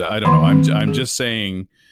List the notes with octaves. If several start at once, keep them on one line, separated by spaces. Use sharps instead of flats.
D#3 E3 A#3 C6
D#3 C4
G#4